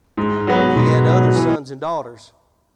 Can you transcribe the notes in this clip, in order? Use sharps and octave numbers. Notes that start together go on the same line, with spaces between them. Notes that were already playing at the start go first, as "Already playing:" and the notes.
G#2
F#3 B3
G#2 B2
F#3 B3
E3